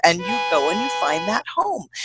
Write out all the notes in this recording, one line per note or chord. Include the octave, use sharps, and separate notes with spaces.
B4 G#5